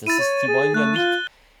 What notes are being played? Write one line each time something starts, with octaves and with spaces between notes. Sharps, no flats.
E4 A6 D#7
C#5
G#4
A3 F#6
F4 G7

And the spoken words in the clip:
Das ist, die wollen ja nicht